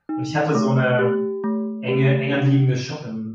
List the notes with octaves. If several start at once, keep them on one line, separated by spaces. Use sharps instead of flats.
D#4
A3
G4
A3
G4
D4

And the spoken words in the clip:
Und ich hatte so eine enge, enger liegende Schuppe,